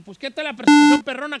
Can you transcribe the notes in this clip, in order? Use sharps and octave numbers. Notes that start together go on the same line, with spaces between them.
D4